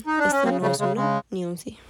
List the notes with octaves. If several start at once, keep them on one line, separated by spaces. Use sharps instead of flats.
D#4
D4
C#4
C#3 A#3 C4
C#3 G3 A3
C#3 G#3
C#3 G#3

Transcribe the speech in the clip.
esto no es un no ni un sí.